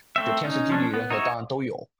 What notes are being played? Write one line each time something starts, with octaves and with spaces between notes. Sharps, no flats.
A3 C4 E5
C#4 D#4
F3 C#4 D4
B3
D#4 F#4 C#5 E5